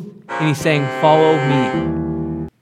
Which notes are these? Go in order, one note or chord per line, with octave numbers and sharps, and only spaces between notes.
A#2 C#3 F3
D2 C3
C4 A5
D#2 E3 G3